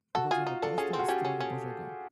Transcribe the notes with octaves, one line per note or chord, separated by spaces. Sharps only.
F#4 A4
F4 G#4
D#4
D4 A4
C#4 G#4
C4
F#4
C#4 G4
C#4
C#4